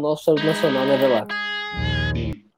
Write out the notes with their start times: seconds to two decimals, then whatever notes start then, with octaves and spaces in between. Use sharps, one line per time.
0.37 G#3 D#4 E4
1.31 G#4
1.74 A#1 D#2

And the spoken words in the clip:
nosso saúde nacional, né, Velar? Sim.